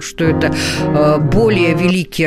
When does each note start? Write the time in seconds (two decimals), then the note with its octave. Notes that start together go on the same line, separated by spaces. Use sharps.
0.22 F2 D#3
0.74 D#3 F#3
1.22 A#2 C#3
1.53 F3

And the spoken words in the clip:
что это э, более великий